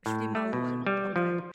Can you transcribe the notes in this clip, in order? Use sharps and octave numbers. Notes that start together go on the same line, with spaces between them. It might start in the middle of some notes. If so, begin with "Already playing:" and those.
A2
A3
B2
G3
F3